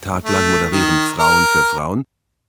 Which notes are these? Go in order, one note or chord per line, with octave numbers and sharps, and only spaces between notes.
A3
D#3
A#4